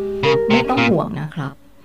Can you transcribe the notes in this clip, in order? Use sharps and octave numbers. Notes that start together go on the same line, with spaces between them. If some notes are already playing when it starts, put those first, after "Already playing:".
Already playing: G#3 G4
C#3 A#4
C3
C#4
A#2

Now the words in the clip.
ไม่ต้องห่วงนะครับ